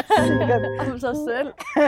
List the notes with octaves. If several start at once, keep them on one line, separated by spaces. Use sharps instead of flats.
A2 B3 G4 C5 A#5 G#6